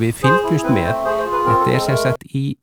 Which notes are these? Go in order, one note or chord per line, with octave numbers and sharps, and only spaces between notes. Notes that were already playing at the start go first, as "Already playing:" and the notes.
G#4 C5
E4
C4 B4
A3 C5
G#4 C5
C5
F4
B4
C4 A#4
A4
G#3
A4
A3 A#4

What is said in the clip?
Við fylgjumst með. Þetta er sem sagt í